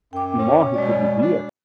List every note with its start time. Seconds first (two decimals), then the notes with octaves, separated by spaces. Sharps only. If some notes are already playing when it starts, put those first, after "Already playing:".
0.13 F#2 G5 D6
0.39 C#4
0.74 B2 G#3 C#5 D5
1.22 D4